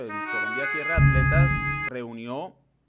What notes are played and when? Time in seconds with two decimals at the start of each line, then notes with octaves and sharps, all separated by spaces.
0.09 D#4
0.26 F#4
0.44 F#4
0.62 G#4
0.80 G#4
0.97 C#3
1.15 C3
1.33 C#3
1.50 D#3